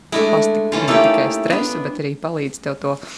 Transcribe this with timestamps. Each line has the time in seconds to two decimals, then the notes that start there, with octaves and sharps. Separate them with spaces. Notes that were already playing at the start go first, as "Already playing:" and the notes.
0.12 G#3 A3 D4 E4
0.72 D3 E3 C#4 F4
0.88 A3 A#3 D#4 E4 G4
1.50 B3 D4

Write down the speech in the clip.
pastiprināt tikai stresu, bet arī palīdz tev to